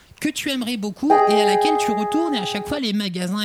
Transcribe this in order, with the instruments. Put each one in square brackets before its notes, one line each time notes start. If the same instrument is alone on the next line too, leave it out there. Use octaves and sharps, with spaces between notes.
[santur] G#4 D#5 G5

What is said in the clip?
que tu aimerais beaucoup et à laquelle tu retournes et à chaque fois les magasins